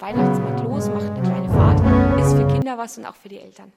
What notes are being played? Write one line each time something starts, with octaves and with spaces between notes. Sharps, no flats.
A#2 C#3 F#3 B3
G2 G#3
C3 F#3
F#1 B1 E2 A2 D3 E3
A3 B3 C#4
G1 C#3